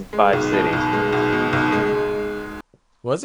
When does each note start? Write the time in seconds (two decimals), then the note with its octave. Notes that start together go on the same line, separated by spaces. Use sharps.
0.13 G#3
0.33 B1
0.53 B2
0.73 B1
0.93 G#3
1.13 B1
1.32 B2
1.53 B1
1.72 G#3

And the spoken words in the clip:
in five cities. was